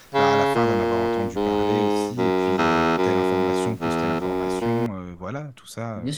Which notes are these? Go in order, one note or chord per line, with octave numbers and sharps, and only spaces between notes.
C#3
A#2
G#2
F#2
E2
F#2
E2
F#2
A#2